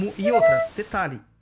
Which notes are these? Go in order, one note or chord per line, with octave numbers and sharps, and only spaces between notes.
D5
F5
E5